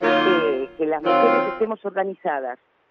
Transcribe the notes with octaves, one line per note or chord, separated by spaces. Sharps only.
D#3 F#3 A#3 F4
D#3 F#3 C4 F4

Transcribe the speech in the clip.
eh, que las mujeres estemos organizadas,